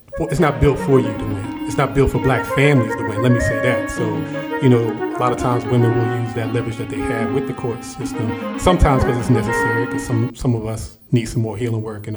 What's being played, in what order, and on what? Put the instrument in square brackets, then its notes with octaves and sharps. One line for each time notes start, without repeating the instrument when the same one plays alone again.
[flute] C#5
C#5
[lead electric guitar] D#3 [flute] D#5
[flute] C#5
[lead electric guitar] F3 [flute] C5
[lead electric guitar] F#3 [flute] A#4
[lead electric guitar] D#4 [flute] C5
[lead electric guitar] C#4 [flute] C#5
[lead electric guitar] C4
C#4
D#4
D#4
C#4
D#4
[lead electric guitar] C#4 [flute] A#4
[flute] A#4
C5
C#5
C5
A#4
A#4
C5
C#5
D#5
C#5
[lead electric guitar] D#4
C#4
D#4
C#4
[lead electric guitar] D#4 [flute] C#5
[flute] A#4
F#4
G#4
F#4
F4
F#4
[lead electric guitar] C#4 [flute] F4
[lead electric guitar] C#4 [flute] F#4
[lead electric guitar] C#4 [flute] G#4
[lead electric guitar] D#4 [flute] F#4
[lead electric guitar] C4
C#4
[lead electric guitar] C#4 [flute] G#4
[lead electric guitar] C4
A#3
C4
C#4
[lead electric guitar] D#4 [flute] A#4
[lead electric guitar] A#3
[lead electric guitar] C4 [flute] A#4
[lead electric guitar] G#3 [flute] C5
[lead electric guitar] C#4
[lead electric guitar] C#4 [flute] D#5
[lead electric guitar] C4 [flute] C#5
[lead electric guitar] G#3 [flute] C5
[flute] F#4
G#4
[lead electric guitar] F#3
[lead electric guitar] G#3 [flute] G#4
[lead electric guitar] C4 [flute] A#4
[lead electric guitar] C#4
C#4
C#4
C#4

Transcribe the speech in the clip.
It's not built for you to win. It's not built for black families to win. Let me say that. So, mm-hmm. you know, a lot of times women will use that leverage that they have with the court system. Sometimes because it's necessary, because some some of us need some more healing work and